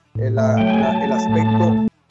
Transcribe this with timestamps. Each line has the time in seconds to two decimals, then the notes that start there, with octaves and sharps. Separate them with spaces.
0.15 A2
0.37 A3
0.57 F#3 G5
0.70 G#5
0.83 F#3 A5
1.06 A3
1.29 A2
1.51 A3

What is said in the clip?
el, el aspecto,